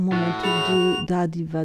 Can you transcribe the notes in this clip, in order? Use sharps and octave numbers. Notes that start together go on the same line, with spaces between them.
A2 E4 F#4
G#4 B5 F7